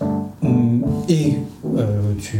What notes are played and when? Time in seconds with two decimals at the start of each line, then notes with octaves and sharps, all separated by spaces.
0.01 G2 D3 A3 D4
0.42 G2 D3 A3 D4
0.82 G2 D3 A3 D4
1.22 G2 D3 A3 D4
1.63 D#3 A3 C4 F#4